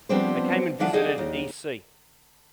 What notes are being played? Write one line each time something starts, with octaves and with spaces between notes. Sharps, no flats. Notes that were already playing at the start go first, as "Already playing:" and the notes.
F3 G3 B3 C4 D4 C5
E3 F3 D4 F5 F#5 A5
D#4 G4 G#4 D5 D#5
D#2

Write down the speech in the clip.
they came and visited EC.